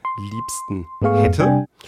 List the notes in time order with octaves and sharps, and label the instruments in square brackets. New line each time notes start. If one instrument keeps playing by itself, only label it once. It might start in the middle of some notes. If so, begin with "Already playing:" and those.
[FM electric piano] C6
G#2 A3 B3 G#4 F5 C#6
F2
C3 G3 D4 G5 G#5